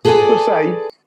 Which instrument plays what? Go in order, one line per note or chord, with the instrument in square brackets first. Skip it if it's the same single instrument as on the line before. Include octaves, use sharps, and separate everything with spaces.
[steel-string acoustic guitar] G#4 A4 B4 C5 D5 G#5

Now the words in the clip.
pues hay,